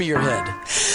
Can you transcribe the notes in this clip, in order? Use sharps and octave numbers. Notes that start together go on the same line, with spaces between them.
D3 A3 D4 E4
F4